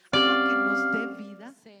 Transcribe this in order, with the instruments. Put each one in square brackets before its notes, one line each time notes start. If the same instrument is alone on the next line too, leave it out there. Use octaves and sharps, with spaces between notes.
[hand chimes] C4 C#4 G4 [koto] D5 [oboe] F5